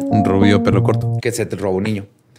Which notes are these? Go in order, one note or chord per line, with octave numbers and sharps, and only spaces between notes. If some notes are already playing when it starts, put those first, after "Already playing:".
Already playing: C#4
A#3
A#3
A#2
A#2